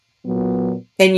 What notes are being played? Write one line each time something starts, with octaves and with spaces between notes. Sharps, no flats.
A#2 F#3 B3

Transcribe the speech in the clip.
and